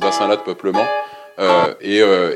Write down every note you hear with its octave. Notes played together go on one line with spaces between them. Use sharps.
E4 G#4 D5
G#4 D5 G#5
C#4 E4 A4